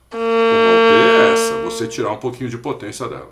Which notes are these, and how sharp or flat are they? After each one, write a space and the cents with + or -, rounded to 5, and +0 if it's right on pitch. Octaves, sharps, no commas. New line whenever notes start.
A#3 -40